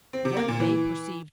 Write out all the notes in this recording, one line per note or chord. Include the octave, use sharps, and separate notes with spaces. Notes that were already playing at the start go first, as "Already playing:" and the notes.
C4
C3
A#3
A#2
E3